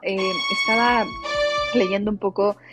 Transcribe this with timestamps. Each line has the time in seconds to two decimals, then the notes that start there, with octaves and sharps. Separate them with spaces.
0.18 C#6
1.23 D5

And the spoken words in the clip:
Eh, estaba leyendo un poco